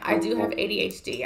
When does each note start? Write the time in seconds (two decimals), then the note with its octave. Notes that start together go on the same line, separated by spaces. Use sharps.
0.09 G#2 E4
0.37 G#2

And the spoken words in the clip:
I do have ADHD.